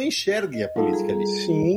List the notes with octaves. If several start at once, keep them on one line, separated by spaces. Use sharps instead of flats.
D#5
F#3 D#4 F4 G#4 A4
G3 G#4 A#5